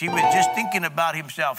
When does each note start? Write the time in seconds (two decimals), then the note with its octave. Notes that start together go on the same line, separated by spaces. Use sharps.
0.08 G5
0.13 A#5
0.18 A5
0.23 F#5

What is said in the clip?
He was just thinking about himself.